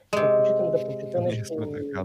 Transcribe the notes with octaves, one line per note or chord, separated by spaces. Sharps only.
C3 G#3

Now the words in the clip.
предпочитам да прочета нещо така,